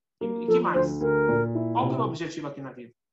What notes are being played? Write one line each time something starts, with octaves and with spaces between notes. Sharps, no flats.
A#3
F3 A4
D2 C5
D2 A#4
A#2
E4
C3